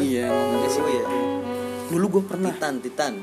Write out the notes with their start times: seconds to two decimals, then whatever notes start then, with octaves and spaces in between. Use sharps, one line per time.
0.23 E5
0.29 G#4 C#5
0.54 B4
0.79 B4
1.05 C#4 B4
1.43 B3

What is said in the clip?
iya ngomongnya sih ya. gitu dulu gue pernah Titan, Titan.